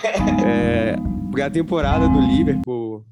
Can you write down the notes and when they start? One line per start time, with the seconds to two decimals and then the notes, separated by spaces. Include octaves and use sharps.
0.19 G2 F3 G#3 B3 D#4
0.62 F2
1.05 G2
1.82 G2
1.91 G#2 F3 G#3 C4
2.05 F2
2.12 G2
2.33 G2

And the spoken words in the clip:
É, porque a temporada do Liverpool